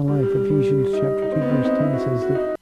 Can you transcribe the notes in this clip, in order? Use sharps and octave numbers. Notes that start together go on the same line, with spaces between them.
G3
G3
G3
G3
D#4
D#4
C4
B3
C4
D#4
E4
F#4
F#4
D#4